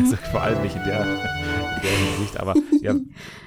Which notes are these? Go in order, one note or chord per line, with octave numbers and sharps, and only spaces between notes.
D2 C3 E3 E5
G2 D3 F#5
E2 D3
G2 D3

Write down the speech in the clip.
also vor allem nicht in der in der Hinsicht, aber ja,